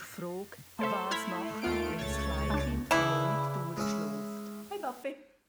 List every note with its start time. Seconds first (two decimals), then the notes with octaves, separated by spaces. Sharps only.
0.79 A3 A4 C5 C#5 E5
1.11 A3 E4 F6 G#6 B6
1.62 D#2 F4 D7
1.98 C#2 C#5 A6
2.50 G#3 D4
2.91 C#3 E3 D4 E4
3.77 G#3 C#4 E5